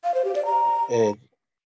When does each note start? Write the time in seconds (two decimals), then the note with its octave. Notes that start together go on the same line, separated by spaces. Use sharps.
0.04 F5
0.14 C5
0.25 G4
0.35 D5
0.45 A#5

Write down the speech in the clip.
eh,